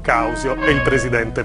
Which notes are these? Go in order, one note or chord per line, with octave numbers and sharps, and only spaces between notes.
D#4
C#5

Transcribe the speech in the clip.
Causio e il presidente